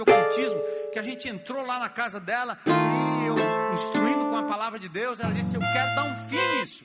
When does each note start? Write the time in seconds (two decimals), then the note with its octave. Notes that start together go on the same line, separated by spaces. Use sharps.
0.08 G#4 A4 D5 D#5 F5
2.66 D#3 A3 D#4 F4
3.36 A3 A4 C5 E5
3.94 D4
5.23 F#2 A#2 E3
5.62 A2 F5
6.33 B4 C5